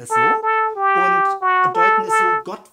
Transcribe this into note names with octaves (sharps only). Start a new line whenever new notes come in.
A4
A4
G4
F#4
A4
A4